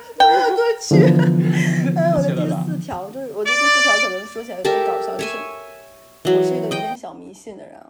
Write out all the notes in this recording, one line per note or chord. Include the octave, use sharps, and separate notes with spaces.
G5
D3 E3 F3 B3
D5
G4 A4 A#4 E5
C#5 E5 G#5
E3 F#3
D#5 G5